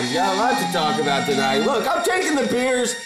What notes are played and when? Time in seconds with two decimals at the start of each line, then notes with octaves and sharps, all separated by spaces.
0.12 C4 A5
0.35 C4
0.42 G#5
0.57 F3
0.73 G5
0.81 A3
1.04 F3 F#5
1.28 A3
1.34 F5
1.50 A3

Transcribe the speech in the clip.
We got a lot to talk about tonight. Look, I'm taking the Bears.